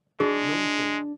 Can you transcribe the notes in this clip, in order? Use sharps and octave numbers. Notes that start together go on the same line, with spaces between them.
G#3 D4 F#4 G#4